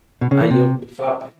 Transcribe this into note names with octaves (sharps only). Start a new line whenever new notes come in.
B2
C#3
E3
C3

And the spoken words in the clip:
Aí eu falava,